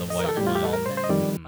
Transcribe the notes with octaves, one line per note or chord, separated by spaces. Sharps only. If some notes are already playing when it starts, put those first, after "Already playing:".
Already playing: A2 F3
D#5
A#4
A4
A2 G3 G4
F4
G4
A4
A#4
C5
C5
D#5
F2 D#3 G3 D5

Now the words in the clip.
the the, sun and the one. dolphin Mhm.